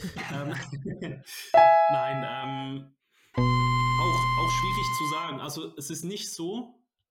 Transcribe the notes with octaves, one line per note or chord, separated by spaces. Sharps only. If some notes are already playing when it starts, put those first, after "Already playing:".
E5 G#5
E1 B2 C6